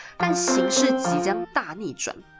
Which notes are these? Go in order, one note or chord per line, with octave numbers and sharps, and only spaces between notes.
F3
C4
C4
F3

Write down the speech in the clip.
但形势即将大逆转。